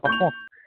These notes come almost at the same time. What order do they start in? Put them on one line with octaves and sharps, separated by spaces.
G6 C#6 F7